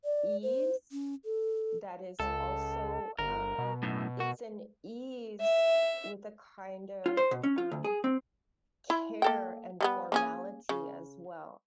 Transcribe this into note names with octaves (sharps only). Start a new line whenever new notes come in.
D5
C5
C#4
A4
C#2 A4
G1 A#4
B2
F#2 A2
F#4
E5
F4
C5
B2
C#4
F4
D2
G#4
C4
E4
A#3 A4 G5
G3 A#3 B3
A#3 C#4 G#4
C#3